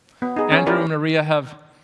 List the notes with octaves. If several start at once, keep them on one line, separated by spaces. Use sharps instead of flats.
B3
D#4 G#4
C#4
E4 G4 A#4 D5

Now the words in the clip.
Andrew and Maria have,